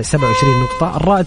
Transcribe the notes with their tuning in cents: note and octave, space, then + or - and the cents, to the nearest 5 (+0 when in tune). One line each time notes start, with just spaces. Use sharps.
C5 -35